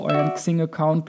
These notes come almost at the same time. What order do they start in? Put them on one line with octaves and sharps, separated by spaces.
E5 F#4 D5